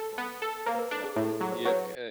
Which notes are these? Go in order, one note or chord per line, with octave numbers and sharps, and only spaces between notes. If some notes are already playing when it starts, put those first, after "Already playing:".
Already playing: A4
B3
A4
A#3 C5
B4
A#4
D4 A4
G#4
A2 E4
A4
F#3 G#4
C5
F#3 B4 C#5